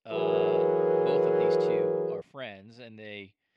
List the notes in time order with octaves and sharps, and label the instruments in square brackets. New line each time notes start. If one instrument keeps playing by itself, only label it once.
[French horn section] E3 F#3 G#4 A#4 B4